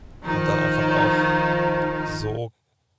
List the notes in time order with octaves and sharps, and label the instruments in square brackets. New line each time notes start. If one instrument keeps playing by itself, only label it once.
[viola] D#3 D#4 [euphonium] F3